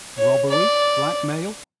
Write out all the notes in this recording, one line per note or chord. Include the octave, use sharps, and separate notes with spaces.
C#5
D5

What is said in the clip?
robbery, blackmail,